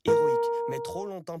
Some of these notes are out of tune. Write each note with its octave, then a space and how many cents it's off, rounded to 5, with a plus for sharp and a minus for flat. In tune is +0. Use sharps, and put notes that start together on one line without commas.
A#4 +5